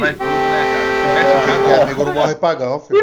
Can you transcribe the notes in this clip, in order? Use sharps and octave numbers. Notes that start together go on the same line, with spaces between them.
A3 C4 G4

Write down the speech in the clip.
vai tudo, né, cara? Se É. mete Quem casa. é amigo não morre pagão, filho.